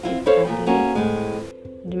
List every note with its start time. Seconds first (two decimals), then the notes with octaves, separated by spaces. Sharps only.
0.03 C4 E4 F4
0.26 E4 A4 C5 C#5 F5
0.45 A#2 F3 G5
0.66 A#3 B3 C#4 F#4
0.95 A2 G#3